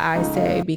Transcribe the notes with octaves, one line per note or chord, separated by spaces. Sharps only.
C#2 C#3 F3 A3 D#4
F4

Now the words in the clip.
I say be